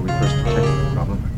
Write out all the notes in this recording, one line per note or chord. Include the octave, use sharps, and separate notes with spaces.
C#3 F4
G#4 D#5
A#2 A3
G4 G#4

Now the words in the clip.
we first detected the problem.